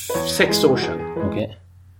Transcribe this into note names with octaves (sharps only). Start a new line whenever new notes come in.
B4
E2 C#5
E3 G#3 G#4
F#4
E2 G#4
G#4
E3 G#3 B4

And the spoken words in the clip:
sex år sedan. Okej.